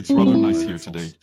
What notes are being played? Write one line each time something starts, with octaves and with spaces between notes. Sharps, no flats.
C#4
G3
C4
E4